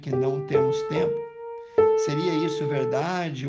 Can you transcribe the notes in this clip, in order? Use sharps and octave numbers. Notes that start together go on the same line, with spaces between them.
G4
A4
A#4
A4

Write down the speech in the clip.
que não temos tempo? Seria isso verdade